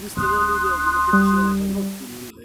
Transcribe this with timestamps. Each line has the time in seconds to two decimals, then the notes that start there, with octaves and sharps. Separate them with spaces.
0.17 D1 C#4 C6 D#6 F#6
1.13 G3